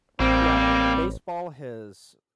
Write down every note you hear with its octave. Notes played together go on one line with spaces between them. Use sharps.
A1 G3 A#3 C4